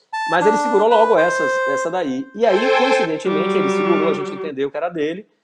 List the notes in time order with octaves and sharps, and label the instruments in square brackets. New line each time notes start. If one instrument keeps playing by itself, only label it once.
[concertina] A5
D4
B4
C5
[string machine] A4 C5 G5 G#5
[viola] F#3 G3